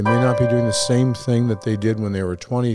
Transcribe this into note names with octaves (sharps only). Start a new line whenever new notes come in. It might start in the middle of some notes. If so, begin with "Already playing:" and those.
C5 D5 G5 B5